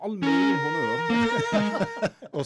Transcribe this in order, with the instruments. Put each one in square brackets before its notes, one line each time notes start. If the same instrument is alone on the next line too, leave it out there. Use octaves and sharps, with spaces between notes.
[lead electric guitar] C#4 [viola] A#4
[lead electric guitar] A#3
G#3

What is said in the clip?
all mulig honnør. Og